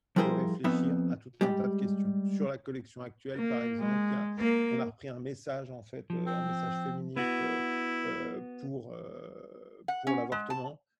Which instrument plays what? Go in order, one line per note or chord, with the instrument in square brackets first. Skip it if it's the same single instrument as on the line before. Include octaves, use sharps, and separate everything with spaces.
[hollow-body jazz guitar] F3 G3 E4 G#4 A#4 C5
F2 B3 D#4 E5 B5
G3 G#3 G4
[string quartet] A#3
G#3
A#3
[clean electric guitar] F3
[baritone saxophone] C4
[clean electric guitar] B3 F#4 [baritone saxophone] E4
[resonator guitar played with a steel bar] F#5
C#4
G#3
A5